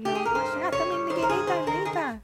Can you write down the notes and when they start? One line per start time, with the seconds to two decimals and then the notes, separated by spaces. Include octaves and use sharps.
0.05 G4
0.15 G#4
0.25 A#4
0.35 G2 C5
0.53 G2
0.72 G2 C#5
0.91 G3
1.10 D#3 C5
1.22 A#4
1.29 G2 G#4
1.47 D#3 C5
1.67 D#3 A#4
1.85 D#3 G#4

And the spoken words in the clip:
Não, não achei. Ah, também ninguém nem tá. Nem tá.